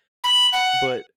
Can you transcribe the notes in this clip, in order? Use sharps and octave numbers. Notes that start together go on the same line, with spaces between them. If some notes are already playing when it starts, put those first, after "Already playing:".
B5
F#5